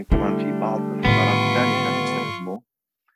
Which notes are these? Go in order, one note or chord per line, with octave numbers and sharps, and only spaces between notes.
D3 G3 A3 E4
A2 D#3 B3 F4 C#6